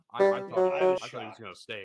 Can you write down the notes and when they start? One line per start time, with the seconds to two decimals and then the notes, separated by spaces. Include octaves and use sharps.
0.19 G3
0.56 F#3
0.80 F#3